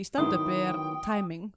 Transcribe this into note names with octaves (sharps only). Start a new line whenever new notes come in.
D#3 F#3 B3 E4 G5 C6 D#6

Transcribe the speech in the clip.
í stand-upi er timing